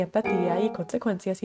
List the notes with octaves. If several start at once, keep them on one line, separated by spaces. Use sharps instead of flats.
G3 A#3 G#4 F#5 D7